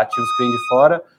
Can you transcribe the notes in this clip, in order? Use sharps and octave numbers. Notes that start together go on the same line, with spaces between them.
D#6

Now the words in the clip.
ativos que vêm de fora